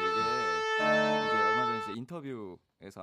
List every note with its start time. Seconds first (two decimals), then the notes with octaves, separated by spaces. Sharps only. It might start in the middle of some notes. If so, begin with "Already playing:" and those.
Already playing: A4
0.79 D3 A3 D#4